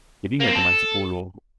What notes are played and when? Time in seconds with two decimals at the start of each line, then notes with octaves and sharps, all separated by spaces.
0.41 A#3
0.48 C4
0.56 A4